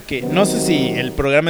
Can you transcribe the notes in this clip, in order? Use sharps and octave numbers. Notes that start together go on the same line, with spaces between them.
C3 D#3 F#3 B3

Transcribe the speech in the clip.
que no sé si el programa